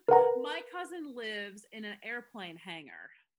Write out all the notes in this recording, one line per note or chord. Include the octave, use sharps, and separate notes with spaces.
A#4 B4 F#5 A#5